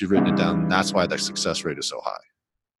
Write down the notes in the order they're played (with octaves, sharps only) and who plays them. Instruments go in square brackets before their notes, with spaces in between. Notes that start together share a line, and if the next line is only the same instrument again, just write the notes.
[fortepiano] G2 C#3 E3 G3 D#4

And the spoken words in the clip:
you've written it down and that's why that success rate is so high